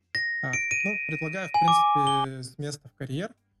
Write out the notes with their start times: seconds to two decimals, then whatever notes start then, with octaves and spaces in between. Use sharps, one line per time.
0.15 A#6
0.53 D7
0.71 D#7
1.54 G#5
1.68 D6
2.07 G7